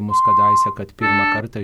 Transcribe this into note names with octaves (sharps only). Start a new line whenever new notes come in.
C6
D4 A4